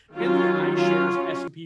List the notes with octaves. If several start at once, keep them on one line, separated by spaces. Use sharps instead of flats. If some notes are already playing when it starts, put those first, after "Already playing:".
D#3 F#3 C#4 F4
F#3 C#4 F4